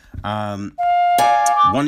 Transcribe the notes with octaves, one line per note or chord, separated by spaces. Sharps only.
F5
D5 G#5
D6